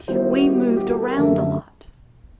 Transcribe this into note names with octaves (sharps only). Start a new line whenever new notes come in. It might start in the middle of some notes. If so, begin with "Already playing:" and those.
D#3 G3 B3 E4 C5
F#4
F#4
G4
F#4
G4
A4
A#4
F#2 D3 F#3 A3 E5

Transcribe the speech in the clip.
we moved around a lot.